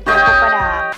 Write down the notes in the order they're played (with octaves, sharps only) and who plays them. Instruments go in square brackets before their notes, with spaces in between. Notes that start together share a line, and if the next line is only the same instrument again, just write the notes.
[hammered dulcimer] G4 C#5 D#5 G5